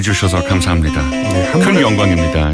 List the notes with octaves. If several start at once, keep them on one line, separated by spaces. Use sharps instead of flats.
F4
E4
C#4
C4
C4
C4
C4 E4
C4 E4
C#4 F4
C4 E4
A#3
C4
A#3 C#4
C4 E4
C4 E4
C4 E4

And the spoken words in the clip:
주셔서 감사합니다. 네, 한큰 번에- 영광입니다.